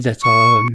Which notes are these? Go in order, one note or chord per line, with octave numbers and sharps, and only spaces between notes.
C#6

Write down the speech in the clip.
d'être euh,